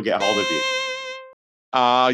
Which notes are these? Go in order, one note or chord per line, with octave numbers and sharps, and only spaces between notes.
C5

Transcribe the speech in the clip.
get hold of you? Uh,